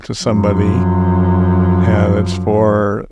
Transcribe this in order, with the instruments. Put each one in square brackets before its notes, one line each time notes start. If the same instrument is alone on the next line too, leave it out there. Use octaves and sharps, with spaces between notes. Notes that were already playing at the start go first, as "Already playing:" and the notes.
[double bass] F#2 F3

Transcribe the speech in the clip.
to somebody and it's for